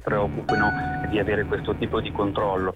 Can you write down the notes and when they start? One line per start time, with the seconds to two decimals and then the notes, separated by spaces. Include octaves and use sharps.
0.07 D#1 D2 D3
0.49 E1 D#2 C#3 F#5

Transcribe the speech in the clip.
preoccupino di avere questo tipo di controllo.